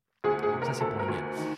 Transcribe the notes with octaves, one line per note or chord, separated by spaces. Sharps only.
D2 G#4
G#4
C3
A#4
D2 A4
A#4
D2
D#3